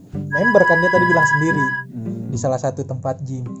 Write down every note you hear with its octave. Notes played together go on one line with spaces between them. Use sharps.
B5 G#6